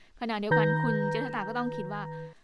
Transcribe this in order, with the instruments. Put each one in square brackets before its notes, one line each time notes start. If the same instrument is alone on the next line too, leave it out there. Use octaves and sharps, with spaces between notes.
[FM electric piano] D#3 B4 A#5 G6 A#6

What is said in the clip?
ขณะเดียวกันคุณเจตาก็ต้องคิดว่า